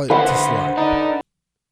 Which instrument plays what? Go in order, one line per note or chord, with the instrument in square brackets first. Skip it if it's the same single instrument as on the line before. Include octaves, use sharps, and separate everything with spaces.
[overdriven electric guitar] D3 C5 [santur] B4 F#5
[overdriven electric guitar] D4 A4 [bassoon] D#4